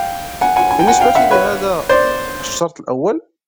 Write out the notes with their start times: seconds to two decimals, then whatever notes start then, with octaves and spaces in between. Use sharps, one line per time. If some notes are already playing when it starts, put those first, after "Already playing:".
Already playing: F5 G5
0.41 F#5 G#5
0.56 F#5 G#5
0.71 G#5
0.79 G5
0.87 F#5 G#5
1.01 F5 G5
1.15 E5 F#5
1.31 B4 C#5
1.89 C5 D5